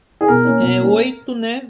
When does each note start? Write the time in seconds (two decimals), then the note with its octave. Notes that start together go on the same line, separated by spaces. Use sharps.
0.21 G#4
0.28 B2 A#4
0.45 A#3 C#4
0.61 B2
0.78 A#3 C#4